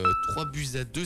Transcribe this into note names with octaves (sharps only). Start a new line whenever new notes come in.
E6